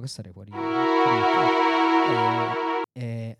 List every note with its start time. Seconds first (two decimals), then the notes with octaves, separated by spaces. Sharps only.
0.55 E4 F#4 A#4